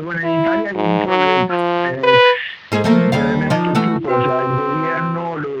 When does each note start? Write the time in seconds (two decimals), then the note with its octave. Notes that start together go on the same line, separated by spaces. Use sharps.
0.24 E4
0.75 G#2
1.07 F#3
1.50 F3
2.04 B4
2.72 G#2 G#4
2.84 F3 A3 A#3
3.12 D#2 G3 F5
3.50 F3 D4 D#4
3.75 E3 A3 F#4
4.08 C4 F#4 B4 G5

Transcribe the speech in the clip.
Bueno, en Italia hay un problema. Eh, este tipo, o sea, el gobierno lo